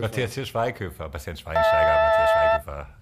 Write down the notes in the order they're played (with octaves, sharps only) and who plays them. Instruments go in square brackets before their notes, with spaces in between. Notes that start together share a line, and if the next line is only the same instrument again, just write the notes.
[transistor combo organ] E5 A5